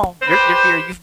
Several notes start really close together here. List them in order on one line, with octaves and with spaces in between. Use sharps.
C5 B4 G4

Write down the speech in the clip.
on, you're, you're here. You've